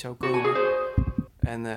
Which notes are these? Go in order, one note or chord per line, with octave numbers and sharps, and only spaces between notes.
F#4
G#5
G#4
C5